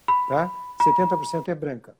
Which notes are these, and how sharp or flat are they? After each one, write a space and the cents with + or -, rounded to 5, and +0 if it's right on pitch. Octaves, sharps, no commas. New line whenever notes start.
B5 +5
B5 -45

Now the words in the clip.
tá? 70% é branca.